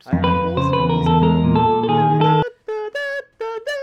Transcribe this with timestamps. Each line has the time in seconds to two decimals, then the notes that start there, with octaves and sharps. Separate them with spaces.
0.13 F2
0.24 B4
0.35 F2
0.57 C#3 C5
0.73 B4
0.79 E2
0.89 A#4
1.01 E2
1.06 A4
1.22 G#3 A#4
1.44 A#2
1.56 A4
1.67 A#2
1.83 A4
1.88 D#3 G#4
2.10 D#3
2.21 A4